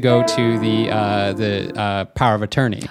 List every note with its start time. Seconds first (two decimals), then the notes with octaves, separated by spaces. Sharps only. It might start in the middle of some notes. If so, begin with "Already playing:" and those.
0.09 A2 E4 E5
0.25 A3
0.41 F3
0.58 D3
0.74 C4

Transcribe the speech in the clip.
go to the uh, the uh, power of attorney.